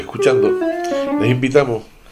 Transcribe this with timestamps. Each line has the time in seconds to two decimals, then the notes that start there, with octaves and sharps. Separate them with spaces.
0.19 G4
0.45 F#4
0.61 E4
0.71 F4
0.91 C#4
1.07 C#4
1.11 D4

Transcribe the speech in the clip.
escuchando, les invitamos